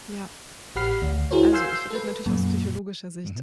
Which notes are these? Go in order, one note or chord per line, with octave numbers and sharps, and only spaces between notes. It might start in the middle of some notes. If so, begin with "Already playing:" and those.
A1 G4 F#5 B5 F6 C7
D2
E4 F#4 G#4 A#4 C5 C#5
F5 G#5 C6 E6 G6 C7
A4 B4
F#2 A#2